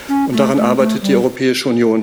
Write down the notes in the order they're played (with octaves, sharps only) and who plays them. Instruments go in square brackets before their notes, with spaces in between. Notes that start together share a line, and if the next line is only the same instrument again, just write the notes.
[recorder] C#4
A3
A3
A3
G3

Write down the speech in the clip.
Und daran arbeitet die Europäische Union.